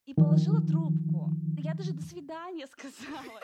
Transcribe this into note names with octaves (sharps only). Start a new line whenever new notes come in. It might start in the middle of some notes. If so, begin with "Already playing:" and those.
D#3 F3